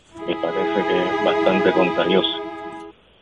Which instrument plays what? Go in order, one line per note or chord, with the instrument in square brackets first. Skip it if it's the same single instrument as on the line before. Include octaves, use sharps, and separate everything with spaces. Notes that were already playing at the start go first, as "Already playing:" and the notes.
[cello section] E4 G#4